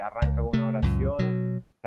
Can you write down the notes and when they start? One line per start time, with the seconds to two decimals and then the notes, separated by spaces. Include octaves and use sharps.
0.22 C#2
0.53 C3 A3
0.82 C#2 F#2 A#2
1.19 B2 F#3